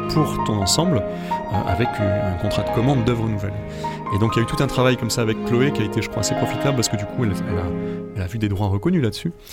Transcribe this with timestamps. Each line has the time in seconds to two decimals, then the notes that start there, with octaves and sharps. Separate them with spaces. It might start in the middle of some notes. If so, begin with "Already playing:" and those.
Already playing: G#2 D#3 G#3 F4 D#6
0.16 C6
0.39 A#5
0.61 F2 F3 G#3 F5
0.85 D#5
1.31 A#5
1.53 A#2 A#3 G#4 G#5
1.69 F5
1.85 G#5
2.00 D#5
2.45 C2 C3 D#3 C4 D#4 D#5
2.68 G#5
3.37 D#2 D#3 G#3
3.84 A#5
4.06 C6
4.29 D#3 C4 G#4 D#6
4.52 C6
4.76 A#4
5.21 G#2 G#3 F4 G#4
5.44 G#4
5.67 A#4
5.90 A#4
6.13 D#3 C4 D#4 G#4 D#5
6.37 F5
6.60 D#5
7.05 G#2 F3 G#3 C4
7.51 G#4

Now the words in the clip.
pour ton ensemble avec un contrat de commande d'œuvres nouvelles. Et donc il y a eu tout un travail comme ça avec Chloé qui a été je crois assez profitable parce que du coup elle, elle a elle a vu des droits reconnus là-dessus.